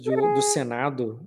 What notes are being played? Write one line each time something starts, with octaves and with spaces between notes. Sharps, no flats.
A4
D#5
A4
G#4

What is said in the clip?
do, do Senado